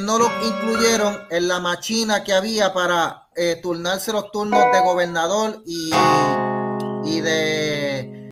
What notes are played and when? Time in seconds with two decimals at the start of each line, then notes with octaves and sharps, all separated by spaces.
0.19 G3 C#5
0.75 F6 C#7
4.52 B4 F#5
5.91 C3 G#3 F#4